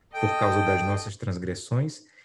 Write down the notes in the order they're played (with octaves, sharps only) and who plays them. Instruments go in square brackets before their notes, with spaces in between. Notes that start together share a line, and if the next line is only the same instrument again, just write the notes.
[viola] A4 D#5 [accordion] G5